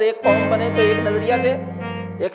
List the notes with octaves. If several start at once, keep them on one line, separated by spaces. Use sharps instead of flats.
G2 D#3 C4 C5
D#4 D#5
G2 F3 C4 C5
A#3 A#4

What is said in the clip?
ایک قوم بنے تو ایک نظریہ دے ایک